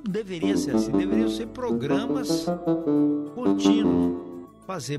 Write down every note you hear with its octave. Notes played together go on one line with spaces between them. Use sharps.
G2
F2
A2
G2
A2
A#2
C#3
D3
E3
F3
E3
D3
G2
G2
F2